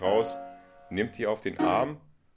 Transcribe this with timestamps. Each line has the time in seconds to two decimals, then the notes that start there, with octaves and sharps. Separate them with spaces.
0.04 F#3 A#3 C#4
1.59 D#3 A3 D#4 F#4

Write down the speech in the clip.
raus, nimmt die auf den Arm